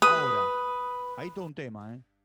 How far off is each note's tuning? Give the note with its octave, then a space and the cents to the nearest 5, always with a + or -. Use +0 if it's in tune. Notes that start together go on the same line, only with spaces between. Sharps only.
B4 +0 D#6 +0